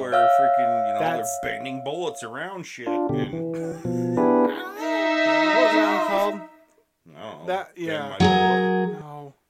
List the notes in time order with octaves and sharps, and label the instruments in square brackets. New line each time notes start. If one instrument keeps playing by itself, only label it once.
[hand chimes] C#5 E5 F5 E6 F6
[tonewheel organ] D4 F4
B2 D3 G4
E3
B2 F3
B3 D4 E4 G4 G#4 B4
[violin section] D#4 E5
[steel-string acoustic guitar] F#3 G#4 A#4